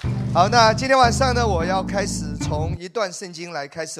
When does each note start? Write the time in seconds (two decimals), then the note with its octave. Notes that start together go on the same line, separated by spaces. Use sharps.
0.04 D1 B2 G3
1.03 D#2 C3 G#3
1.60 A1 F#3 A#3 D4
2.41 G1 E2 C#3 D4